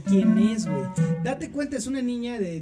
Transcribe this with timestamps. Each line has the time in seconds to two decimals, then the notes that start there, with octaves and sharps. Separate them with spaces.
0.06 G3
0.22 A3
0.36 A3
0.66 F#3
0.97 E3